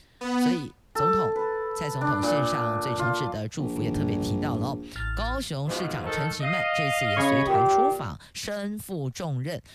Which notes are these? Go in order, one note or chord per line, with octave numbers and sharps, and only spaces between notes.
B3
A4
B4
D4
A#2
F4
A#1
D#3
G2
A1 F6 A6
G#2 B2 F3
D#3 A4
D#5 F5
C#3 C#5 D#5 B5
A#2 G4